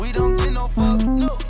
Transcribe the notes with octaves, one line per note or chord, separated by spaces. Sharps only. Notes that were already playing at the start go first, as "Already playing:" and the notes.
F#4
A3
C4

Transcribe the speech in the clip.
We don't get no fuck, no.